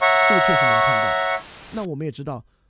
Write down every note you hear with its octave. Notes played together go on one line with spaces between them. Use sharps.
C#5 E5 F#5 A#5 C#6